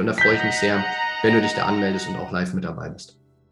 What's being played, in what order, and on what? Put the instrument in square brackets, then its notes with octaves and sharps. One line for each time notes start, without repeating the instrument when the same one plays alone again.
[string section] D#5 F#5 A#5 [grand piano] G6 B6